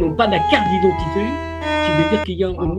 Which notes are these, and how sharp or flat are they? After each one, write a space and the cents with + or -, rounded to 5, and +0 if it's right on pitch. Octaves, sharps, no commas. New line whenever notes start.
G#4 +5
E4 -5
D#4 -40